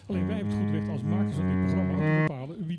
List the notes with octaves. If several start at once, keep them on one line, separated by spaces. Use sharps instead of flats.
F#2
G#2
G#2
F#2
D#3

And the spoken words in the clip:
Alleen wij hebben het goed recht als makers van dit programma om te bepalen wie